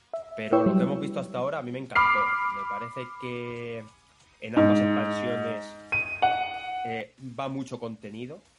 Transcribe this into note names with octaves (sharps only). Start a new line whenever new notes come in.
E5
E4 B4 C#5 G5 C#6 E6
F#3 G3
B5 D6 F6 C7
G#2
D#7
F#5